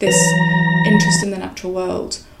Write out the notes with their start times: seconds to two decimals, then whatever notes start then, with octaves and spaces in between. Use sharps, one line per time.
0.07 E3 F#3 A#5 A#6